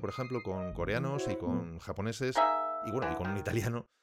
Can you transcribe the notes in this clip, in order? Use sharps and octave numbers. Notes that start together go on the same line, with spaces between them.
D#6 C7
D#5
G1
E3
E4 F#4 C5 C#5
F2 A2 B3
A#3 D#4 G#4 E5
D3 E3
D#3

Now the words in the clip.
por ejemplo, con coreanos y con japoneses, y bueno, y con un italiano.